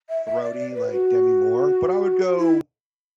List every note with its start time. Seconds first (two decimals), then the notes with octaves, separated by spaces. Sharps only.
0.09 E5
0.25 E5
0.43 D5
0.59 D5
0.74 B4
0.91 F#4
2.38 E4